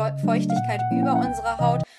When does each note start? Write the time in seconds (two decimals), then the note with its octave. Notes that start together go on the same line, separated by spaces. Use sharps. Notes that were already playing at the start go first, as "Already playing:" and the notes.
Already playing: C#3 D#5
0.23 F#3 A3 D4
0.50 F5
0.56 A#2 F#5
0.79 F#5
0.91 F3 A#3 C#4 E4
1.03 G5
1.16 F#5
1.25 C2 G5
1.59 C3 E3 D#5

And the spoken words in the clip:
Feuchtigkeit über unsere Haut.